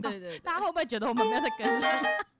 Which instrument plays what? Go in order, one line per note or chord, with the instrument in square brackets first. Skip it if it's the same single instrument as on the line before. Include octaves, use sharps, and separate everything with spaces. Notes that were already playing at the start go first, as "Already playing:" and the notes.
[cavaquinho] A4 A5 D6
A5
G4 A4 A#4
D#5 F5 G5 C#6
D#5 G#5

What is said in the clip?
对，对对， 大家会不会觉得我们没有在跟上？